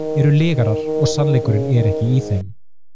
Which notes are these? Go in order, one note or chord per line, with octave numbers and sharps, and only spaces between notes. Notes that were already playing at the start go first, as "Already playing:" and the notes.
Already playing: D#3
D#3
D#3
D#3
C#3
D#3
G#2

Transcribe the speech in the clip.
eru legarar og sannleikurinn er ekki í þeim.